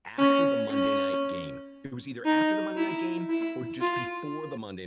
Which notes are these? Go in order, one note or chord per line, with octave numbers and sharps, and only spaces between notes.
C#4
C#4
D#4
E4
E4
F4